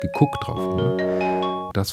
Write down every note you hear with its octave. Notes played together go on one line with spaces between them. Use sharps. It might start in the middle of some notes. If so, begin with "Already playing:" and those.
Already playing: C#5
G#5
C#6
F#2 C#6
A#4
D#5
G#5
C#6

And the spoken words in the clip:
geguckt drauf. Ne? Das